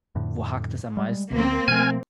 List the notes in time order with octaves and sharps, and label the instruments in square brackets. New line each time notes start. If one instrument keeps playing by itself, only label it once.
[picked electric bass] F2 A2 D3
G3 G#3
[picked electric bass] D2 [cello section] A#3 C4
[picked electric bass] B2 F3 A3 [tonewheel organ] G#5 F6 G#6